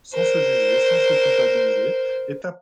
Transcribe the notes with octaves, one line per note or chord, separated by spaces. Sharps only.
A#4 C5